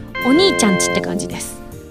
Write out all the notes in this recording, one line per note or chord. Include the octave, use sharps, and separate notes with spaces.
F2 C5 C6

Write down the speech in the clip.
お兄ちゃんちって感じです。